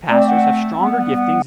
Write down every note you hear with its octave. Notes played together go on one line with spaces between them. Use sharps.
A3 C4 D5
F#5
G3 B3 F#5
F#5
F#5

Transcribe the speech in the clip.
pastors have stronger giftings